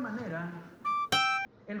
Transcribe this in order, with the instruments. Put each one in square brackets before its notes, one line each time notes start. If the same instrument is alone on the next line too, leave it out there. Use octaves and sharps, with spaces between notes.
[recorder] D6
[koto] G5 [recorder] E6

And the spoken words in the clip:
manera, el